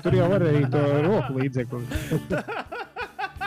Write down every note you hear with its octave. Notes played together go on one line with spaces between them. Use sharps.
B2 D3